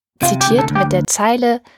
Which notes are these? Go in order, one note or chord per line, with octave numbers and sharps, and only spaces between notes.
C3 F4
G4
D2
A4
D2
G4